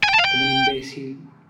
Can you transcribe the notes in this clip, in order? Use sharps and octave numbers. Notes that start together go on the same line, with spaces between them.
G#5
G5
A5
F5
G5